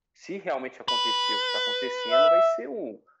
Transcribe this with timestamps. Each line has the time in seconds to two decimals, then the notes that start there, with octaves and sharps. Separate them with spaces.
0.88 B4
2.11 E5